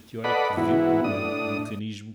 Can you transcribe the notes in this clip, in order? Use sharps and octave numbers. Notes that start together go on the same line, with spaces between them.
A4 B4 D5 D#5 F#5 B5
G#2 E3 B3 E4 F#4
A2 D4 D#6